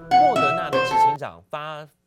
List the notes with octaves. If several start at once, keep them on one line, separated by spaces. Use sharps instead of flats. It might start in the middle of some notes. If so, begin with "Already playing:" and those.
Already playing: E3
F#5
E5
C5
A4